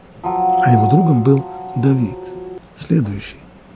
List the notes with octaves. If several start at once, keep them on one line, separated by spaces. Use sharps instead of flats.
F3 F#3